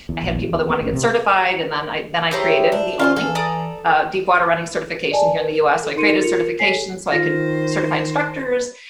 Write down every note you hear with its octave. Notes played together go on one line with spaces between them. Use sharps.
E2
A#1
E2
E2
B3
A1
C3
E4 G4 G#4 C5 C#5 A#5
D4
C#4 F4 F#4 C5 F5
E3 A4
D5 A#5 D#6
D5 D#5 G#5 A5
A#4 B4
A4
D#4 A4 A#4 C6 C#7 D#7
F4 A#4 C#7 F7
A4 C#5 G#5 B6 C7
D#3 F4 C5 A#6